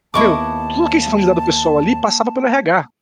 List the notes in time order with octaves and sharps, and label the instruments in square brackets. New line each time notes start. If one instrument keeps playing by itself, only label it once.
[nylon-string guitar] D#2 B3 D#5 [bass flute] A#3 [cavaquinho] E4 C#6 D6 [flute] A5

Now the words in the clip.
Meu, tudo que tá falando de dado pessoal ali passava pelo RH.